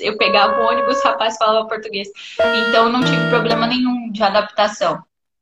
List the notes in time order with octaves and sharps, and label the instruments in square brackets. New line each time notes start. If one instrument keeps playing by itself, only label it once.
[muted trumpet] C#5
[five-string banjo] A#3 E5 [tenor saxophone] A#4
[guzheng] E3 D4 [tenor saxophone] A#4
[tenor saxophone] D4 [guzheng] G#4 B4 D5